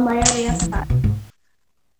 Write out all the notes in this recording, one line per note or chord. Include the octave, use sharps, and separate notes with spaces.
C#3
E3
E3
D3
B2
G#2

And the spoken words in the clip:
maioria sabe.